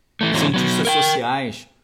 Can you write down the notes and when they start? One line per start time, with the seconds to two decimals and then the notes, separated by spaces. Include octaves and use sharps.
0.21 E3 A3
0.34 A2 E3 F#3 G#3 C4 D#4
0.54 F#3 B3 F#4
0.85 A#4 F5 G5